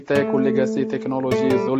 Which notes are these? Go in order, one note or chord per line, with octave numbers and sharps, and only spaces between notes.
A3
A3
G3